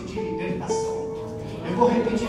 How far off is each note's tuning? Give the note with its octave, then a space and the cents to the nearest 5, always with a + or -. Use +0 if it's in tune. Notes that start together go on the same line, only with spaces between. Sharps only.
A4 +5
A4 +20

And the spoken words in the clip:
de libertação. Eu vou repetir